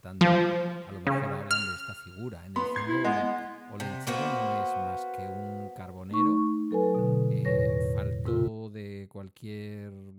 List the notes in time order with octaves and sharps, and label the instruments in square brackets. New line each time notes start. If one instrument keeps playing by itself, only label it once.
[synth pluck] F3
C#3
F6
[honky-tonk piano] B3 B5 C6
C6 G#6 C7
[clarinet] E4
[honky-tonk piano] G#3 [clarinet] B3
[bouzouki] C3
A#3 B3 F#4 C5
[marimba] A3 D#4 C#6
F#3 A4 B4 G#5
B2 D3
E2 A2 B4 C#5 A#6
G#2 C3 F4